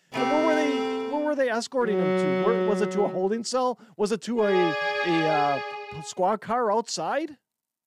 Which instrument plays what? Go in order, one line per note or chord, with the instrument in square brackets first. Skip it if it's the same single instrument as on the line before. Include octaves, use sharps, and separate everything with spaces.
[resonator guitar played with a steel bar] C#3 A3 G4 [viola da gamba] C4
[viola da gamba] F#3
[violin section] G#4 [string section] D5 G#6